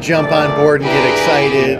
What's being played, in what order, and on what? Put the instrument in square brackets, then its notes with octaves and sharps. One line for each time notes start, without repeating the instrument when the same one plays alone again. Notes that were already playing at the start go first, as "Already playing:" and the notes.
[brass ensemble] A#1 A3 D5
[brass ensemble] D4 B4 A#5 [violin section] E4 G4 G#4